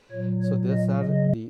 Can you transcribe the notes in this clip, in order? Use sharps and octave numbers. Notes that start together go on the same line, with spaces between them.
A#2 F#3 C#5
C#5
D#5
C#3 F#3 D#5